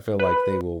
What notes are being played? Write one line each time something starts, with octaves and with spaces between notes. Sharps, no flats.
B4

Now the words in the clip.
feel like they will